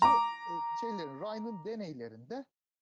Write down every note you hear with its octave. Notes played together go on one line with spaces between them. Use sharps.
A#5 D6